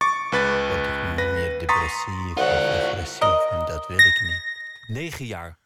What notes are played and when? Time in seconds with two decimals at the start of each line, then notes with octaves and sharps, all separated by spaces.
0.01 C#6 D6 A6
0.32 C#2 B4 A6
1.18 B4 A#6
1.69 A#5 C6 C#6 D#6 A6 B6
2.37 C2 F4 C#5 F#5
3.21 A#4 D#5
3.99 A#6